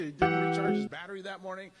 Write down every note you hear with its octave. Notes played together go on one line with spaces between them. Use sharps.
E3 G4 F#5 D6 E6 G6
G#3 C4 F#4